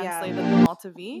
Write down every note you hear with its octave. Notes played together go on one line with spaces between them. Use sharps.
A#2 F3 A#3 D4 G4